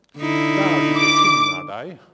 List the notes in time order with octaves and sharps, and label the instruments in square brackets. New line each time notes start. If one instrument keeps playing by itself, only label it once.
[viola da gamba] D3 D#4 E4
[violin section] D6